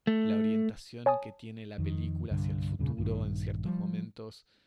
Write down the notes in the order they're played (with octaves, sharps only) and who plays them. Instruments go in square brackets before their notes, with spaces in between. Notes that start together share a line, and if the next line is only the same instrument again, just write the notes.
[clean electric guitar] A3
[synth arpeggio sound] C#5 G#5 A5 D#6
[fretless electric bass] F2 D#3
C2 G2 D3
E2 G2 A#2 C#3
A#1 G2 D#3
F3 G3